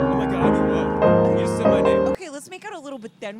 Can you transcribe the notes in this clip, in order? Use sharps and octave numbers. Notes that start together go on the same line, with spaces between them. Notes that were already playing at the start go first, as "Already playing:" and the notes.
Already playing: C#2 C3 D#3 C#5
D#2 D#3 G#3 C4
G#2 F3 A#3 C5 D#5
D#2 D#3 G3 C#4 C5 D#5
C5